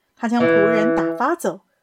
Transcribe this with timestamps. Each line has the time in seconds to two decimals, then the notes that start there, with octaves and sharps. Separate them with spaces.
0.40 E3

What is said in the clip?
他将仆人打发走，